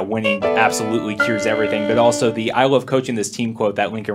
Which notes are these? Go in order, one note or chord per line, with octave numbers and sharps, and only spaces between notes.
C#5
B3 A4 D5 E5
D4 F6